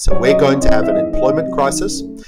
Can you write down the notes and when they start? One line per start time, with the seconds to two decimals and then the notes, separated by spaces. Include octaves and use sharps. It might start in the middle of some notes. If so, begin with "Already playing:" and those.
0.11 F#3 C#5
0.24 D#5
0.28 C#3
0.45 C4 C#5
0.61 E3 D#5
0.79 G#2 E5
0.87 D#5
0.96 G#1
1.13 D#3 D#5
1.30 C3
1.47 F#3
1.64 D#3
1.81 F#2
1.98 A3